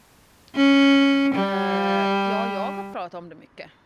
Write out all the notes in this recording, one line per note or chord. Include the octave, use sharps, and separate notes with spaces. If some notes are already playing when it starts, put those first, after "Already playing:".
C#4
G3